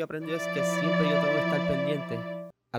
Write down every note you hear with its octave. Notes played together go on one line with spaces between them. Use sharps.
F3 E4 D5